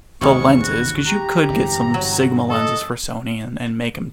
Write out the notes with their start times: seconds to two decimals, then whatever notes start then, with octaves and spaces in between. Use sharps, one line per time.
0.21 A1 D#2 C3 G3 G#3 C#6
0.62 F#4
1.06 G4 A#5
1.49 G1 E3
1.94 F#3
2.50 A4 D#5